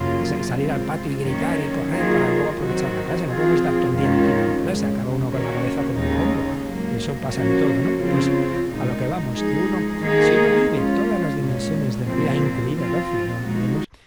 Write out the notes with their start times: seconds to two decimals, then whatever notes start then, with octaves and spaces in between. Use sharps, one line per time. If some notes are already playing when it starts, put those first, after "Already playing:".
Already playing: F#2 C#3 F#3 A#3 F4
0.54 C#3 G#3 C4 F4
1.22 F#2 D#3 A#3 C#4
1.90 D#3 F#3 A#3 F4 G#4
2.58 D#3 F#3 C4 F#4
3.25 F3 C4 F4 G#4
3.93 F2 D#3 G#3 C#4 F4
4.61 F2 C#3 G#3
5.28 D#3 A#3 C#4 F#4
5.96 D#2 C#3 G#3 D#4
6.64 G#2 F#3 A#3
7.31 F3 A#3 C#4 F#4
7.99 C#3 F3 C4 F4
8.67 A#2 G#3 D#4
9.34 F3 G#3 D#4 G#4
10.02 D#3 A#3 D#4 G#4
10.70 F3 G#3 C#4 F4
11.37 A#2 G#3 C#4
12.05 A#2 F3 C4
12.73 F3 C4 F4
13.41 F3 G#3 D#4 F#4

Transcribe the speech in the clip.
salir al patio y gritar y correr para luego aprovechar la clase. No podemos estar todo el día metidos en clase, acaba uno con la cabeza como un bombo. Y eso pasa en todo, ¿no? Pues a lo que vamos, que uno, si uno vive todas las dimensiones de la vida, incluida el ocio, y no olvidemos